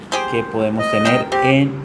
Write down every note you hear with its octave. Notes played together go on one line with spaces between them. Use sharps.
G4 G#4 C5
D#5
A#4 G5
C4 G4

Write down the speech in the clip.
que podemos tener en